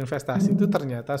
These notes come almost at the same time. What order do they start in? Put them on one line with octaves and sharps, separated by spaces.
G3 F3 G#3 E3